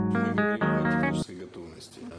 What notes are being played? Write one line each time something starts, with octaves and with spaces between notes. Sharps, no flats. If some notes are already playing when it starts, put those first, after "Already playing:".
Already playing: G#2 F#3
A#3
G#3
D#2 D#3 F#3 G#3
A#3
C#4